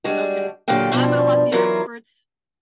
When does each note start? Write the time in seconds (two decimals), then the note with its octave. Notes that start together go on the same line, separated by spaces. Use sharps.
0.04 G3 G#3 D4 F#4
0.68 A#2 D3 F#3 G4 F5 G5
0.92 G2 B2 F3 D4
1.52 E3 F#3 E4 F4 A#4